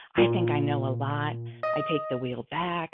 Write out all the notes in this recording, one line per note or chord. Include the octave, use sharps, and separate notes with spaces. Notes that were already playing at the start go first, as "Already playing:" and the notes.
A#2
D#5